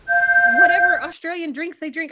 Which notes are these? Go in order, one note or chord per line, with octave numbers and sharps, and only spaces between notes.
F5 G6